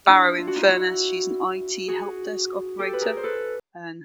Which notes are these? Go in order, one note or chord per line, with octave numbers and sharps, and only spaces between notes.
D4 E4
F4
F#4
D#4 F4
E4 F#4
F#4 G#4
G4 A4
B4
G#4 A#4
C5
A4 B4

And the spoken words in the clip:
Barrow in Furness. She's an IT help desk operator, and